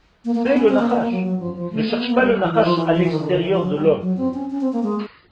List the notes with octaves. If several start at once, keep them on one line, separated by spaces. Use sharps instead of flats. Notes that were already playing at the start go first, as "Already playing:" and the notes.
A#3
A#3
B3
C#4
C4
A#3
A#3
A#3
F#3
F#3
F3
F3
A3
A#3
B3
A#3
G3
E3
E3
F3
E3
F3
E3
D#3
D3
D#3
E3
F3
F#3
G3
F#3
C4
C#4
C#4
C4
A#3
G#3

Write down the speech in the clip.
c'est le Nachash. Mm. Ne cherche pas le Nachash à l'extérieur de l'homme. Mm.